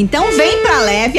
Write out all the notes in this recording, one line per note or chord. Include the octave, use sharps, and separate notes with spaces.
A4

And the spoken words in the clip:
Então, vem pra Leve,